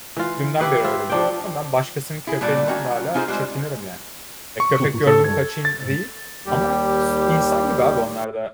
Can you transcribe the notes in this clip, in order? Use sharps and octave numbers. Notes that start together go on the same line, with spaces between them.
E3 F4
E4 G4 B4
F4 E5 F5
F3 D4 G5
E4 G#4
A#2 G3 A3 F#4 D5
D#3 C#4 F#4
F#3
C#4 D#4 F4 G4 G#4 C5
G3 G#3 C5
C#6
A4
G#6
A6
D#2 G3 G4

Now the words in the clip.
küçüklüğümden beri öyle büyüdüm ama ben başkasının köpeğinden de hala çekinirim yani. Ya köpek Toplu gördüm kaçayım Evet. değil. Ama insan gibi abi onlar da.